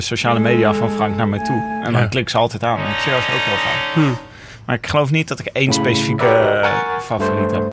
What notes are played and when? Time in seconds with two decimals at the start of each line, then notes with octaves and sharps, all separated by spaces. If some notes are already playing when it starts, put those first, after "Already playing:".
0.23 G#3 A4
1.36 A3 G#5
2.74 D3 C#4 D#4
5.68 A2 C#3 B5
6.19 F#4 G4 A#4 B4 D5 E5
6.63 A#4 F#5 G#5 C#6 A6
7.19 G2 A3 C5